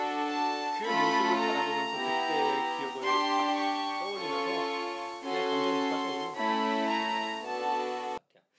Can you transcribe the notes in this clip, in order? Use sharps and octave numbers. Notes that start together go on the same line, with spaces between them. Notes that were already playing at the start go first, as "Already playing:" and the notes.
Already playing: D4 F#4 A4
A5
A3 C#4 F4 A4 B5
A#5
B3 E4 G4
D4 G4 C6
C#6
C#4 F4 A4
C#4 F#4 A4 C6
A3 C#4 E4 B5
A#5
B3 D4 F#4 A4 A5